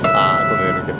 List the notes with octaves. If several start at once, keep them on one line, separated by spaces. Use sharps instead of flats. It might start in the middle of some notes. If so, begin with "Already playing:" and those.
E5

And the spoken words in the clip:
ああトンネル抜けた。